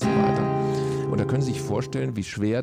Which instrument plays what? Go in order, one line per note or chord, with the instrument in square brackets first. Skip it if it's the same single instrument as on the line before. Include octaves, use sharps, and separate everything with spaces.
[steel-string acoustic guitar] E2 C#3 G#3 G4 G5